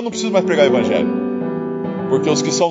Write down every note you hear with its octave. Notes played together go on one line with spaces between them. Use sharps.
F#3 A3
F#3
G3
F#3 A3
G3 B3
A3 C#4
G3 B3
E3 G3
E3 G3
E3 G3
D3
G3 B3